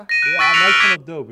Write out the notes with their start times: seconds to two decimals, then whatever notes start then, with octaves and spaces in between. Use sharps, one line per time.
0.09 A#6 D#7
0.22 F#6 D7
0.39 C#6 E6 A6 B6 D7
0.54 E6 F#6 A6 A#6 C#7 F7
0.67 F6 D7 G7
0.80 C#6 D6 G#6 B6 D7